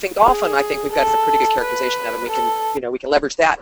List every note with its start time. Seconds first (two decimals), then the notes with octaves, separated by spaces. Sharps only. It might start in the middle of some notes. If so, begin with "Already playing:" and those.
0.24 G#4
0.92 A4
1.61 B4
2.29 A4